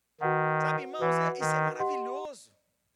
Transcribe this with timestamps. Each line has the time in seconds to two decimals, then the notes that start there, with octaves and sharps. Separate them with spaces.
0.21 D#3 F#4 B4 F#5
1.00 E3 F#4 B4 F#5
1.40 D#3
1.79 G4 D#5 F#5 C6